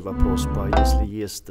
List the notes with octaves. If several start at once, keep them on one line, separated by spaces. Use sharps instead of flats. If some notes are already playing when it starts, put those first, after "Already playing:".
C#2 D3 B3
B1 E3 C4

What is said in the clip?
вопрос, по если есть